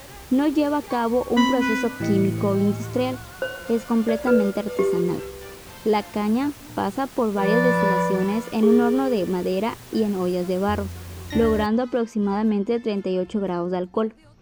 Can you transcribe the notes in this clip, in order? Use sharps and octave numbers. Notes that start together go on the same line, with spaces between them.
C#6
C4 B5
B4
A2 E3 G4 D#5 C#7
C5
D5
B4
G4
F3 B4 D5
G#4
F2
D2 D4 A#6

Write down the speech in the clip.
no lleva a cabo un proceso químico o industrial, es completamente artesanal. La caña pasa por varias destilaciones en un horno de madera y en ollas de barro, logrando aproximadamente 38 grados de alcohol.